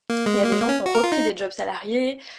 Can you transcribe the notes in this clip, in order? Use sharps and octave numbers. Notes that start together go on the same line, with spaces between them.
A#3
G#3
A#3
G#3
A#3
C#4
F#4
A#4
F4
D#4